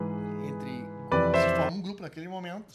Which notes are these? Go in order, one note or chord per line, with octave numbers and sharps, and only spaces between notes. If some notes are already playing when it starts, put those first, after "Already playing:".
Already playing: G#2 E3 G#4 B4
F2 C3 E3 B4 D5
C5 E5